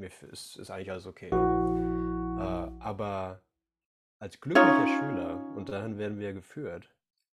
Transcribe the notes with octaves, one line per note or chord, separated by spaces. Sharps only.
A#1 F3 E4 F#4
C#4 D#4 F4 C#5